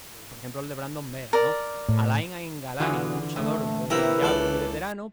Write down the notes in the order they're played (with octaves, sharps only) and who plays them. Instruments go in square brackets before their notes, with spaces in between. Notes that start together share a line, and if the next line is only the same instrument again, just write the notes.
[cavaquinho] A#4 D5
[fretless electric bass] A2
[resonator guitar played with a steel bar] E2 G#3 F#4 [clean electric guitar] D3 E3 F4
[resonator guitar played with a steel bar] F2 [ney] A3
[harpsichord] C3 A#4 [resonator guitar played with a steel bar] A#3 E4 G4 [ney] B4
[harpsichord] C#2 A4 D5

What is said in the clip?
Eh, por ejemplo el de Brandon Vera, ¿no? Alain Aingalani, un luchador eh, ya muy veterano,